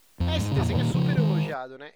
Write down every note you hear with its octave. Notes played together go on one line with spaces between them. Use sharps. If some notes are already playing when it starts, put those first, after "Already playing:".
F2
G#2
C#3
F2 A#2
A#2 D#3
C#3 F3
D#3 G#3